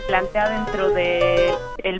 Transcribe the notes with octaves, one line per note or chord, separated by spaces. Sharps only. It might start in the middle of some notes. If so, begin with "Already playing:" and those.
Already playing: C5
F3
D#3
B3
B4
D#3
G#4
G#3
B2
B3 D#4
B2 D5
G3 C5
G#4
B2 B4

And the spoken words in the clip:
plantea dentro de el